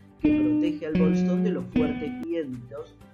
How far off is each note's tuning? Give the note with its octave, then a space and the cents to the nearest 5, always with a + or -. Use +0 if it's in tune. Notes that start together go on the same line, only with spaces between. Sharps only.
D4 +45
F#3 -35
B3 +20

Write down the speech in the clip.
que protege al bolsón de los fuertes vientos